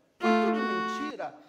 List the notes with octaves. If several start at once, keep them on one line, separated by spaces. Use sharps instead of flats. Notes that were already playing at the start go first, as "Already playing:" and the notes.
A3 F4
F#4